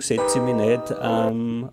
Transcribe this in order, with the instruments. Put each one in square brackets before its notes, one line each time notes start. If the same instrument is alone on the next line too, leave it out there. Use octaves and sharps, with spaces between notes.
[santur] D#4 G4 A#4 D#5 [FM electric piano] B4
[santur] C4 E4 A4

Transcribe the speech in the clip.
setze ich mich nicht am